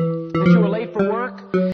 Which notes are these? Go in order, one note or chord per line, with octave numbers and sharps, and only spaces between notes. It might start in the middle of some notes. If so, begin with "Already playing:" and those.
Already playing: E3
E3
F3
G3
F#3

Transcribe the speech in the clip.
that you were late for work